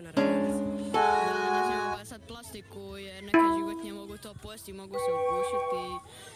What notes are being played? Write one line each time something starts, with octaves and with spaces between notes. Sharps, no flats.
G#3 C#4 D4
G#3 F#4 A4 G#5
E4
B4 G5 C#6